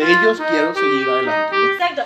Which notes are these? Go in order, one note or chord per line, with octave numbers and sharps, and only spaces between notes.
F4
D#4
G4
G4
D#4
G4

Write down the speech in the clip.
ellos quiero seguir adelante? ¿no? Exacto.